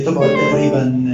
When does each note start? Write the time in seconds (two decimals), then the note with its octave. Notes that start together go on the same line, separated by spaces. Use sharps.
0.21 A3 D4 G4 C#5
0.35 C5
0.50 A3 D4 G4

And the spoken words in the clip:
تبعد تقريبا